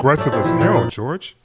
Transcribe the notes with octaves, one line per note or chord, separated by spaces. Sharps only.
A3 C#4 A4 D5
B2 C4 E4
A#2 E3 F3 E4
A#2 G5
D#4 D5